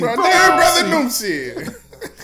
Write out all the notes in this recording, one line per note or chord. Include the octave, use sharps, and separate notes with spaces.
C6
F#5
D#5
E6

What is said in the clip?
Brother, brother, brother Noomsy."